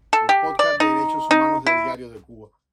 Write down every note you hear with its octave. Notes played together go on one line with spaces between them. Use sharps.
A4
G4
D5
D#4
D#4
E4